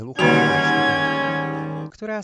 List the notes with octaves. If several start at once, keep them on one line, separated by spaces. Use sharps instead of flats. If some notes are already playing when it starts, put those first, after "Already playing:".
D#2 G#2 D3 G3 A#3 C#4 F#4 G#6